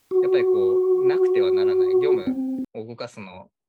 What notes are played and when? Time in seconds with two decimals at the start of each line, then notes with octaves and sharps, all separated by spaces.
0.11 F#4
2.27 C4